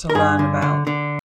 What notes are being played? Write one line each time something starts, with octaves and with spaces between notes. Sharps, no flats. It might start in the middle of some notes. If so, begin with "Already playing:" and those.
A#4
G2 G#4
D3
D3
D3